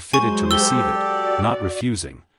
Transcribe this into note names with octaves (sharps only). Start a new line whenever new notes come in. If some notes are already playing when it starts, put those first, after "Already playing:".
F#3 G#3 C5 G#5 C#6
G4 A4 E6 G7
F#4 D5